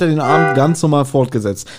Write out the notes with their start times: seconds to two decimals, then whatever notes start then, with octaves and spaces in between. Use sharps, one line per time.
0.23 F5
0.27 G4
0.31 B4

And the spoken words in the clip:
er den Abend ganz normal fortgesetzt.